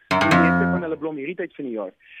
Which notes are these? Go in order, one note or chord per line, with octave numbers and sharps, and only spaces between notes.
F#2
G2
F2